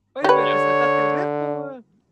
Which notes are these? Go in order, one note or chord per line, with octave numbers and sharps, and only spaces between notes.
D3 G4 B4 C#5